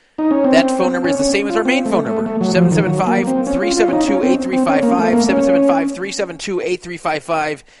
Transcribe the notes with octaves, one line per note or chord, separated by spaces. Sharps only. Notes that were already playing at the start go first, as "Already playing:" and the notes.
D#4
C#4
C4
C#4
C#4
F4
C4
A3
A3
A3
F#3
F3
D#3
F#3
A#3
C4
C#4
F4
F4
C#4
D#4
C#4
C4
C4
C#4
A#3
A3
A#3
C#4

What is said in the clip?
That phone number is the same as our main phone number 775 372 8355. 775 372 8355.